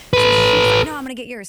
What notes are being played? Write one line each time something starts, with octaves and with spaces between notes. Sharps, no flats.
A4 B4